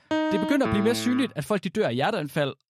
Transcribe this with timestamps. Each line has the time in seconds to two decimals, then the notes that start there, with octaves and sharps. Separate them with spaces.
0.11 D#4
0.65 A2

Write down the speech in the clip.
Det begynder at blive mere synligt, at folk de dør af hjerteanfald,